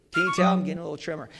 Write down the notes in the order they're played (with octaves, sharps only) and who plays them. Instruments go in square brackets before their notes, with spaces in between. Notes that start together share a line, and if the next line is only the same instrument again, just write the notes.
[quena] F6
C#6
[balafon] F#3 [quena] D#6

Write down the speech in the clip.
Can you tell? I'm getting a little trimmer.